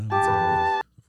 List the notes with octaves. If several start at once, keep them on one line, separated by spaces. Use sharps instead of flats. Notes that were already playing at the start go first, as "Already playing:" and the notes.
G4 A5
B4